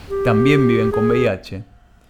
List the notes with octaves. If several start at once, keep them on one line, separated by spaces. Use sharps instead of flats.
G4
G#4